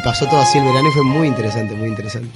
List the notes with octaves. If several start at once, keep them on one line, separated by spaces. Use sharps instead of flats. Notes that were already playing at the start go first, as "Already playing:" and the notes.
Already playing: F5
C#4 F4 G#4 G#5
C6
C#4 G#4 D#5
D#5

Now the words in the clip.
pasó todo así el verano y fue muy interesante, muy interesante.